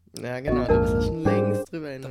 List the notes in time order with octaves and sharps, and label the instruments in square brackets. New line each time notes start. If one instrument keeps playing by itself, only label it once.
[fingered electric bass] A1 B3 [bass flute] F#4 [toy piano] D#5
[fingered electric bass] A#1 F2 G#2 [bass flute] A#3 [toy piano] D4 A#4 A5
[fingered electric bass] G#2 G3 [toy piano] C#4 D4 G#4 [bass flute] C5